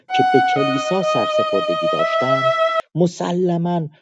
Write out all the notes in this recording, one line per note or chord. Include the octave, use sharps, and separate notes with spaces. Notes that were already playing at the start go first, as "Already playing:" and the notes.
F#5
D#5
D#5
E5